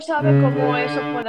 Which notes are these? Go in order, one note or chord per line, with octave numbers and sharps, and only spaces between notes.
C#3
D3